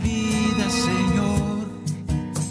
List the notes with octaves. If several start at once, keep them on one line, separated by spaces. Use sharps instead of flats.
A#1 A#3 B3 B5 D#6 B6